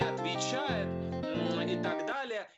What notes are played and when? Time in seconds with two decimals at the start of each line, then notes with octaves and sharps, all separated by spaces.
0.01 C3 G3 C4 G4 A#4
0.18 F4 A4
0.35 D#4 G4
0.68 F2 C3 F3 A3 C4
1.12 C4
1.23 C4 D#4
1.34 A#2 F3 A3 D4
1.45 C4
1.57 D4
1.68 D4
1.84 D#4 G4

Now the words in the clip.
отвечает и так далее.